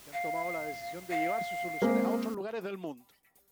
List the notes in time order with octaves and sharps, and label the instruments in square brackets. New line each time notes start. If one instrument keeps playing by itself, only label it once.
[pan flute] F5
F5
[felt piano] G#3 A#3 C4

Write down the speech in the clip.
que han tomado la decisión de llevar sus soluciones a otros lugares del mundo.